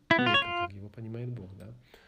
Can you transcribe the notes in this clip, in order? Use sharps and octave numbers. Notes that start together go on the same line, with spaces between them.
E4
B3
F4
C#5
F4